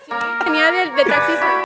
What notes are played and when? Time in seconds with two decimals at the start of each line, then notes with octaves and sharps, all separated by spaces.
0.11 A#3 A#4
0.47 A#3
0.95 C#5
1.09 G4 B4 D5 G#5
1.41 E4 F#4 B5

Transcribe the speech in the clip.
Sí, tenía de, de taxista.